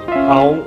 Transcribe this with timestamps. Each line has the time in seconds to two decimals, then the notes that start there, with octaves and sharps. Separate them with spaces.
0.08 F4
0.12 E5
0.16 C#4